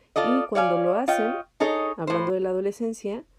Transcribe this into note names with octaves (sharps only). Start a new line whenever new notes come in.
F4 A4 D5 D#5
C#5 D5 F5 G#5
F4 C#5 D#5 G5
D#4 G#4 A4 C#5 D#5
A2 C5